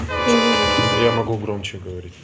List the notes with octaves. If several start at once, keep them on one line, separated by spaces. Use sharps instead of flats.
D#4 G#4 B4 C5 D5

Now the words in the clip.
Не-не-не. Я могу громче говорить.